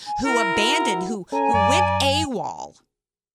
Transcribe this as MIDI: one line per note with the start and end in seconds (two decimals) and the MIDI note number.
0.06 0.19 80
0.25 1.09 64
0.25 1.07 70
0.55 1.15 66
1.32 1.51 61
1.32 1.51 69
1.32 2.24 80
1.32 1.99 82
1.54 2.24 42
1.54 2.00 74